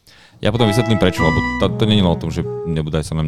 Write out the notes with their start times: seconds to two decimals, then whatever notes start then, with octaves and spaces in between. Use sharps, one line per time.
0.60 E4 E5 G#5
1.18 B1 B3 B5 D6
1.64 B2 F#3 G#3
2.43 G#4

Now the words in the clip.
Ja potom vysvetlím prečo, lebo to, to nie je o tom, že nebudaj sa nám